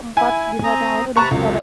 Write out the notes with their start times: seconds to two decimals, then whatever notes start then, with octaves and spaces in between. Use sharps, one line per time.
0.17 E4 G#5
0.64 C4 A#5 D#6
1.17 C3 B4 A5 A#5 C#6
1.31 C#2 F#2 C3